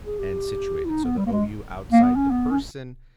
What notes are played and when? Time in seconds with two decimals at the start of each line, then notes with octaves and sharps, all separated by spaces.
0.06 G#4
0.19 G4
0.85 E4
0.90 D#4
1.04 B3
1.18 G3
1.26 A#3
1.32 G#3
1.92 A#3
2.03 B3
2.16 C#4
2.31 B3
2.51 C#4